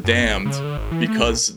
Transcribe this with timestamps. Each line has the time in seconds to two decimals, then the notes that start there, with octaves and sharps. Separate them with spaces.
0.04 F#2
0.24 A1
0.45 C#3
0.64 D3
0.77 G#1
0.91 E3
1.08 A3
1.23 B1